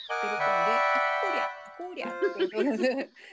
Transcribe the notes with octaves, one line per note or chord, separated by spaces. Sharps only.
A#4 D#5 F#5 G#5 D6
D5 E5 F#5 G5 B5 C#6
F4 C5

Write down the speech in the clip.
喜んで「あこりゃあこりゃ」って踊る